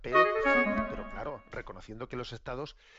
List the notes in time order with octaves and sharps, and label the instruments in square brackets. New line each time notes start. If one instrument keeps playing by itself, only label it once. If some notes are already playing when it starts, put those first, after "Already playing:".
[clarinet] F#4 [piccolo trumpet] D#5
[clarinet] G#4
A4
[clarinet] C#4 [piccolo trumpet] C#5
[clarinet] B3
G#3
A3